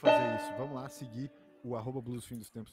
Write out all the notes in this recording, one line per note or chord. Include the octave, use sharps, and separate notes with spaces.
D4 D#5 A5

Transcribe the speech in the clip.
fazer isso. Vamos lá seguir o arroba Blues Fim dos Tempos